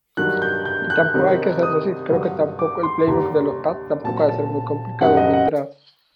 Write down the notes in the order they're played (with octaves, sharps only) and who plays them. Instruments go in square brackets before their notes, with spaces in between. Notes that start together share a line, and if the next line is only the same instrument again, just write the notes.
[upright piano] G2 D#3 F#3 F#6
G6
G6
F#6
C3 D#3 G3 C4 D#4
D#6
G2 D3 F#3
D6
C6
D#2 D3 G3 A#5
A#2 F#3 C4 A5
A5
F#2 D#3 G3 C4 F#5
D#5
F#5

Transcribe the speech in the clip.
Y tampoco hay que hacerlo así. Creo que tampoco el playbook de los Pats tampoco ha de ser muy complicado. Mientras